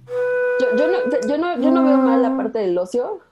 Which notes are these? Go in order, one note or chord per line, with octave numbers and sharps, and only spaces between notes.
B4
C4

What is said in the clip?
yo, yo, no, yo, no, yo no veo mal la parte del ocio.